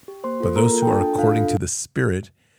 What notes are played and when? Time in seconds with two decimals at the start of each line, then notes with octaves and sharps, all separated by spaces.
0.08 G4
0.24 A#3 C5 C6
0.40 F4 A4
0.56 A#3 A#4 A#5
0.72 F4 A4
0.82 G5
0.87 D4 A4 A5
1.03 A4
1.18 D4 F4 F5
1.34 A4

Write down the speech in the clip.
but those who are according to the Spirit,